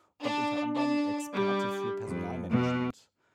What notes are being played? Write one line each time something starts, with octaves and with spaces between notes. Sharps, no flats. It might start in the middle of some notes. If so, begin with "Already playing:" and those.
D4
D4
G3
F2
B2